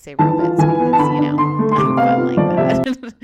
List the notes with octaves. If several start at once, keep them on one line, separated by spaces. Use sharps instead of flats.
E3 A5
F4
E3 G#5
B3
A5
D3 B5
D4
D3 C6
A3
C6
C3 D6
B3 F5
F4
F3 D5
C3 E5